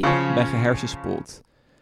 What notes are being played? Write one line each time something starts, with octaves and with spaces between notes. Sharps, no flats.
C#3 F3 C#4